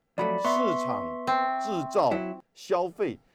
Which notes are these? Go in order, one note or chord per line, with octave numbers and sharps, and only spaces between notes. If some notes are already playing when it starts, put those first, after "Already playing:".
F2 F#3 A3 D5 B5
B3 E5 C6 C#6
C4
F#3 E4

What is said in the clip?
市场、制造、消费，